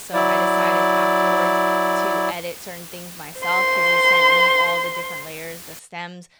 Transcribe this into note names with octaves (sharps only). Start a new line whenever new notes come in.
F#3 E4 D5
C5 C6